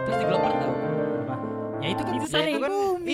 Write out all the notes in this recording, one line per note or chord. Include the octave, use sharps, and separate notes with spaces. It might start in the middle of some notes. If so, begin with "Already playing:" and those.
Already playing: C3 C5
A3 F5
D#3 D#5
D4 A5
G5
C3 F5
A3
D#3
D4
A2
C4
A3
D#4
A2
C4 A5
G5
A3 A5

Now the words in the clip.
Terus di Gloper tahu. apa? Ya itu kan Itu Ya, itu kan bumi.